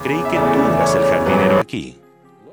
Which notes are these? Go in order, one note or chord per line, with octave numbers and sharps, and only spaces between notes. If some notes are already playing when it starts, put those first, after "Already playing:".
Already playing: E2 C#3 E3
E5
E2 C#3 E3 A3 D5
C#5
A1 G2 F#3 B4